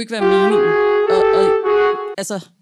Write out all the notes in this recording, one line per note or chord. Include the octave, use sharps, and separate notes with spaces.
F4 G4
F#4 G#4
G4 A4
F#4 G#4